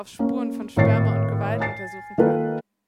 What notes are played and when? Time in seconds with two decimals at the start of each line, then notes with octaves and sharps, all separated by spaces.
0.19 A#3 C#4
0.76 G#1 A2 C#5 A6 C7
1.60 G#5 A6 C7
2.18 D#3 A#3 F4 A4 B4